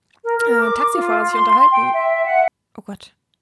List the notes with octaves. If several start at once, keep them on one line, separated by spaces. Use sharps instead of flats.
A#4
A#4
D6
F4
C6
G5
E5
F#5